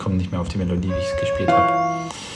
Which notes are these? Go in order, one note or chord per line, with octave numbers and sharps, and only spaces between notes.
C#5
E3 F4 C5 F5 C#6